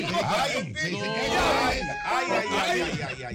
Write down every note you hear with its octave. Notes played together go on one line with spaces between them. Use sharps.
C5
F2 E3 F3
G#5
F4
B2 F#3 G3 E4
F#2 B5